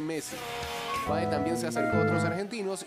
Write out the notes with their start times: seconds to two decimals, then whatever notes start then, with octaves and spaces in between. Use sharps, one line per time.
0.88 C#6
1.06 E2 G#2 B3 E5
1.45 A#2
1.76 D#4 F5
1.92 G#2 D#3 A3 A4
2.10 E3